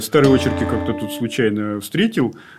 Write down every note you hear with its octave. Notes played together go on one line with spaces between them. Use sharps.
F2 D4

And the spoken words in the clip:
Старые очерки как-то тут случайно встретил.